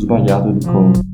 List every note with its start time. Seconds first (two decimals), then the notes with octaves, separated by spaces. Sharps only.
0.14 C3
0.64 B1 F3